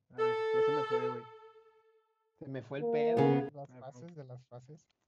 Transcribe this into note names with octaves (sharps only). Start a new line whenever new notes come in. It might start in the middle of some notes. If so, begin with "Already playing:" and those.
A4
A#3
C#3 B3